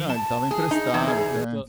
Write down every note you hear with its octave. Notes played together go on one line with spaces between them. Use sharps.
A5
G#4
D#4
E2
G#4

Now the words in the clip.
Não, ele tava emprestado até. Então-.